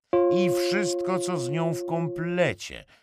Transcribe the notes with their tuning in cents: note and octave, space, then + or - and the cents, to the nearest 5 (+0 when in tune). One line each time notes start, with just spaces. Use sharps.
F4 +5 C#5 -35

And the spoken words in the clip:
I wszystko, co z nią w komplecie,